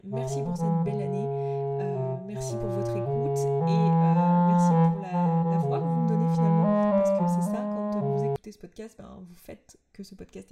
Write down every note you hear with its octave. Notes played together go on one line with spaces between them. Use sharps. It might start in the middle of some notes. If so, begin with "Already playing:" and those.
C3
C#3
F3
E3
C#3
C3
C3
A#2
C#3
E3
F3
E3
F3
E3
E3
C#3
E3
E3
G#3
G3
F3
G#3
C#3